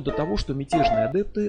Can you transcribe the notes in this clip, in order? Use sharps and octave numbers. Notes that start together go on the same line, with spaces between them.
E4 A4 D#5
C#4 F4 A4 F5
F5
E5